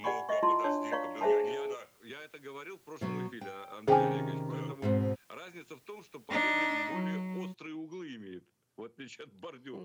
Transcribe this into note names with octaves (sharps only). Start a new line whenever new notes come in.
G4 D5 F#5 G#5 B5 C#6
D#5 E5 C#6
E4 F4 A5 A#5 C6
D4 C#5 A5
C#5 D5 F5 A#5 C#6
G#4 C5 E5 G#5 A5
B2 F#3 B3
G5
C3 D#3 C#4 G#4 G5 G#5
G#2 B2 C4
D4 D#4
F#3